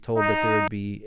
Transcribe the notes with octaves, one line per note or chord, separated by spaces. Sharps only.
D#4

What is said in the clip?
told that there would be